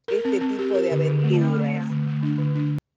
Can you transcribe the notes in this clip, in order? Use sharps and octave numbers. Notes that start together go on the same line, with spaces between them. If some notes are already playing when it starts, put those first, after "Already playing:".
A#4
C4
C4
G4
A#4
D3
D3
A3
C4
A3
A3
D3
A3
D4
D3
D4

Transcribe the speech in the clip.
Este tipo de aventuras.